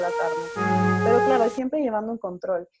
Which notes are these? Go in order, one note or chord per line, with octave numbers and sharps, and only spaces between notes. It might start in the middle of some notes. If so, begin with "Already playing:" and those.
Already playing: A#4
G#2 F#3 G#4